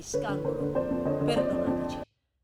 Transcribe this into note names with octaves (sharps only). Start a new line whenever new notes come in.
D3 B4 C#5
D3
D3 A#4 C5
D3
F2 C5 D5
F2
D3 C#5 D#5
D3
D#5
F2 C5 D5
F2
F2